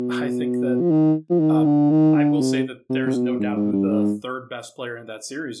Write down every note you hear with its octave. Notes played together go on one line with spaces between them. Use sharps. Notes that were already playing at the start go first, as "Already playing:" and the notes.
Already playing: B2
F3
D#3
F3
D#3
D3
D#3
D3
C3
C3
C3
B2
G#2
G#2
G2
G#2